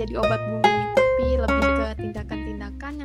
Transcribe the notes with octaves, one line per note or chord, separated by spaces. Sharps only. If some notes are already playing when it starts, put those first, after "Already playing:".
D#5
G#4
C5
C#4
C#4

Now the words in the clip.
jadi obat bumi tapi lebih ke tindakan-tindakan